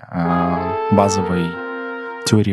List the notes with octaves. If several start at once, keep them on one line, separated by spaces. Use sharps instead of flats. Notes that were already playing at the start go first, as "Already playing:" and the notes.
C4 E4 G4 G#4
A4
A#3 D#4 G4
A#4
C4 F4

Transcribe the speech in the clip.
э, базовой теории